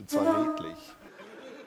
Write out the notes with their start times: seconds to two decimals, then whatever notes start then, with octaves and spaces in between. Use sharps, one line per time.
0.11 D4
0.24 E4
0.32 D#4